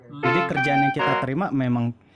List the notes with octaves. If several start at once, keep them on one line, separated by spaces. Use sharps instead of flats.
F4 A4
G5
B2 F#3 A#3 A#5 C6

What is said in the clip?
Jadi kerjaan yang kita terima memang